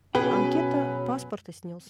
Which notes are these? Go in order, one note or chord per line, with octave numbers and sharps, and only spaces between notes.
B2 F#3 C#4 G#4 B4 G5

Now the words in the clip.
Анкета, паспорт и СНИЛС.